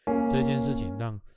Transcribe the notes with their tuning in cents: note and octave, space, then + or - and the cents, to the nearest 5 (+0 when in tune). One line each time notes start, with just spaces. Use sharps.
A#3 +0 C#4 +0